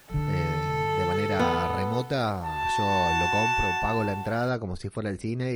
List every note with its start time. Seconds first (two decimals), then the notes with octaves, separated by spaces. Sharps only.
0.14 D3 A4
1.39 B3
2.42 F#4 F#5 A5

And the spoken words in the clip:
eh, de manera remota, yo lo compro, pago la entrada como si fuera el cine